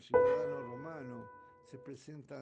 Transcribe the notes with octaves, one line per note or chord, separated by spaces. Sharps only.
B4